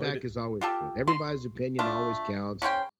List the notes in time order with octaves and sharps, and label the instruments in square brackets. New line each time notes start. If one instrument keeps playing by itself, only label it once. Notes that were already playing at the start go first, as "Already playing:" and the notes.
[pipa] F4 G4 A4
C6
A3 D4 F4
C#3 C#4 C5 G5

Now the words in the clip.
Feedback It- is always good. Everybody's opinion always counts.